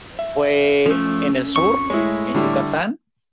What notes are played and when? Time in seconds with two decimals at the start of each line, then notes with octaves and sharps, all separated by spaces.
0.19 E5
0.86 F3 A3 C#4
1.56 F2 C#6
1.90 A2 G#3 E4 C#5
2.35 D3 G3 E4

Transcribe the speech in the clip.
fue en el sur, en Yucatán